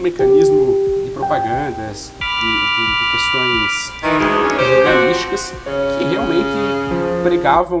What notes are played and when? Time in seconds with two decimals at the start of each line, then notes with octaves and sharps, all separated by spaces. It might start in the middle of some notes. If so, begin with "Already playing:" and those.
0.19 G4
1.23 G5
2.21 B5 D6 F6
4.03 D#3 E3
4.19 D2 G#3
4.44 C#4
4.58 G4 C5
4.84 F3 C4 F#4
5.66 C#3 C#5
6.91 F3